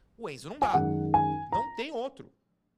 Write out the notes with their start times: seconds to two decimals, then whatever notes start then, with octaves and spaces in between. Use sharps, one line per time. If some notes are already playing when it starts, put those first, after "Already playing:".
0.62 G#5
0.73 F#2 D#3 G#3 D#4 F#5
1.14 G#5
1.52 A#5